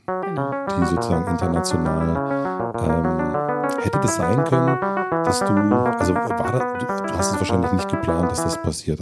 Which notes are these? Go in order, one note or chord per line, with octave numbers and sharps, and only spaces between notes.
F#3
G4
C#3
C#4
G3
F#4
A#2
B3
A#3
F#3
F#3
D4
G3
E4
C#3
C#4
F#3
A#2
A#2
A#3
F#3
D4
D3
B3
C#4
A#4
G3
E4
B3
E3
E3
F#4
G3
F#4
E3
B3
G3
D4
B2
A#3
D4
A#3
A#3
F#4
B3
B4
G3
E4
G3
D4
A#2
B3
G3
E4
E3
B3
E3
E4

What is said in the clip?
genau. die sozusagen international ähm, hätte das sein können, dass du, also war da, du, du hast es wahrscheinlich nicht geplant, dass das passiert.